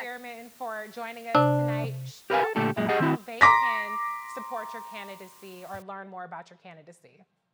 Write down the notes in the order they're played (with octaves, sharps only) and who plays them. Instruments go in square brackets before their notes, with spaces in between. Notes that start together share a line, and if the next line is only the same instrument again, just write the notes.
[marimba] C3 [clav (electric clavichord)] D4
[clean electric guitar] G4 A#4 B4 C#5 F5 G#5
A4
A#2 D3 A3 G4 A4
F#2 A#2 G#3
G4 G#4 D#5 F#5
D#3 C4 E4 F#4
[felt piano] A#5 C6 D6 A#6 B6